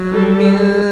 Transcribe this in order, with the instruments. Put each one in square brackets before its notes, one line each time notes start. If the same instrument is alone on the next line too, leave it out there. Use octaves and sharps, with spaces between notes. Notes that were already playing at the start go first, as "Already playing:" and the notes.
[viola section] G3 A4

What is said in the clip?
من